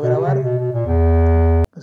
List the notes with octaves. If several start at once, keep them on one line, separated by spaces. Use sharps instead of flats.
B2
C3
C#3
C3
B2
B2
A#2
E2